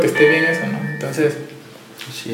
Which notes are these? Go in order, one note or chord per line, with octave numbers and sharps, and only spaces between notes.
A4 A#4 D5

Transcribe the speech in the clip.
que esté bien eso, ¿no? Entonces, sí,